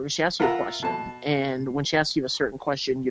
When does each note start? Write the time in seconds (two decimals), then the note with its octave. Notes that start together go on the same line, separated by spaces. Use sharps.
0.40 F4 A#4 E5 F#5 A#5
0.82 B2 A5